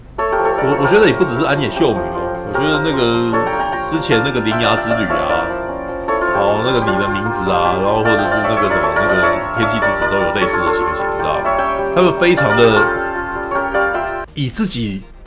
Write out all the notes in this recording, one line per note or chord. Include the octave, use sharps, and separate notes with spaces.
A3 A4 C#5
G4 A#4
F3
A4 C#5
E4 A#4 D5
A4 C#5
F3
G4 A#4
A3
F3
E4
F3
C#4 G4
F3
F4
F3
C#4 G4 A#4
F3
F4
F3
D4 A4 C#5
G5 A#5
A#3
G5 A#5
F4 G5 A#5
A#3
D4 F5 A5
A#3
F4 E5 G5
D5 F5
A#3
E5 G5
C#4 D5 F5
F3 C#5 E5
E4 A#4 D5
F3
C#4
F3
E4 A4 C#5
F4
F3
G4
A#3
G3
G4
D4 F4
F4
A#3
G3
D4 G4
F4
A3 D5 F5
E5 G5
F3
D5 F5
D4 C#5 E5
C#5 E5
F4
A#4 D5
A3 A4 C#5
A#4 D5
F3
A#4 D5
D4 C#5 E5
F4
F5
D4 C#5 E5
G3 A#4 D5
F4 A#4 D5
G3
D4 A4 C#5
F4 A4
G3
F4 A4
F4
G3
A#3 G4
G3 D5
C#5 E5
C#4 E5 G5
G3
A#3
G3
C#4 D5 F5
A#4 D5
G3
G4
A#4
C#4 F4 A4
G3
F4
G3
C#4 G4 A#4 C#5
G3 D5 F5
F4 E5 G5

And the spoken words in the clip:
我，我觉得也不只是安野秀明哦，我觉得那个之前那个《铃芽之旅》啊，好那个你的名字啊，然后或者是那个什么那个《天气之子》都有类似的情形，你知道？他们非常的以自己